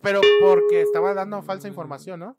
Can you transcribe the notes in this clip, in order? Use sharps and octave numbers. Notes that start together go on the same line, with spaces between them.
G#4